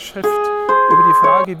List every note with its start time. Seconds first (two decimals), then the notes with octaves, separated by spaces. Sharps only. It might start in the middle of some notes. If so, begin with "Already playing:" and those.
0.24 G#4
0.69 C5
0.91 C5
1.24 C#5